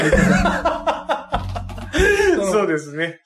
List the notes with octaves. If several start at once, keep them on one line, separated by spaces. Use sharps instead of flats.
F#3 G#3
D4
F#1
D#4 E4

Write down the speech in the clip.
言ってさ。そうですね。